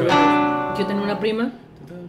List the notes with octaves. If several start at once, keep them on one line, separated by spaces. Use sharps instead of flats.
C3 F#3 D4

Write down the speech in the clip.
Riddance. Yo tenía una prima